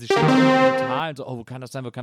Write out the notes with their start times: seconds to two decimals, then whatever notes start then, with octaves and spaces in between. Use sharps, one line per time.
0.10 G4
0.16 A#3
0.22 D#3
0.28 C4